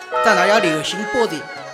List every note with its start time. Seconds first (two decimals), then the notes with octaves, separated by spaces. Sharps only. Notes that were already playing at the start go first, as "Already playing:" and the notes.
0.12 B4 D#5 A5 E6